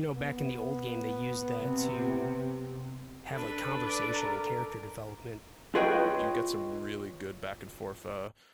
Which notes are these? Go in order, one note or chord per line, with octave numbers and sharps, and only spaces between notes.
B3
C3
D4 A4 B4 B5
D5
A#4
F4 G#4 B4 C#5 D#5 G5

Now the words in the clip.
know back in the old game they used that to have like conversation and character development you get some really good back and forth uh,